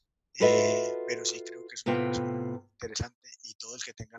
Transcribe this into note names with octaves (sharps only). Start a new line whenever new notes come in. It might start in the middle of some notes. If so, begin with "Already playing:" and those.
F4 F#4 A4 B4 D#5 E5
A2 C3 B3 F4 G5